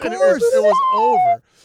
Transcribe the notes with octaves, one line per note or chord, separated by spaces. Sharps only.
C#5
A#4
C5
D#5
C6
C#6
C6
A5
F#5
F5